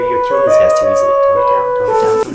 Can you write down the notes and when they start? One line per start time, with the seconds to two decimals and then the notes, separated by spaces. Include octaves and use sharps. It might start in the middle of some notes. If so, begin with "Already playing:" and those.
Already playing: B4
0.31 C#5
0.47 D#5
0.65 D#5
0.83 C#5
1.35 B4
1.88 A4